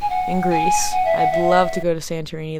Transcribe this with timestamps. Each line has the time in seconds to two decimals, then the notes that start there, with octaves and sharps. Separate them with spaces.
0.01 G#5
0.10 F#5
0.51 G#5
0.91 F#5
1.05 E5
1.18 F#5
1.32 E5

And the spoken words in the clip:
in Greece. I'd love to go to Santorini.